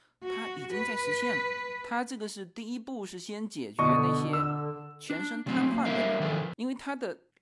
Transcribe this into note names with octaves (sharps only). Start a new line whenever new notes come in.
F#4
B4
B2 D3 D#5 C#6
E6
D4
C#3 F#3 A3 C4
A#3
G3 D4 A#4 E5 F5
D#3 F3 A4 B4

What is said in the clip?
它已经在实现了。它这个是第一步，是先解决那些全身瘫痪的人，因为他的